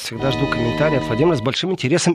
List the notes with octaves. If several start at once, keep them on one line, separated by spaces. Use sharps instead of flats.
G1 D#2 D#5 F#5 A5 B5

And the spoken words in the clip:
Всегда жду комментарии от Владимира с большим интересом.